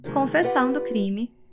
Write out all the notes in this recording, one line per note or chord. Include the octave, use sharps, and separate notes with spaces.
C3 D#3 F3 G#3
F4 G4 B4 F#5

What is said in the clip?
confessando o crime,